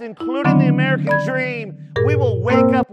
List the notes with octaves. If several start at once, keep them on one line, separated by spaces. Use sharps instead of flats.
E4
D3 D#3 F#3 B3 C4 D4
D5 B5 G#6
G2 A#2 G#4 A#4
A#3 C4 A#4 C5 G5 E6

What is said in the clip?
including the American dream, we will wake up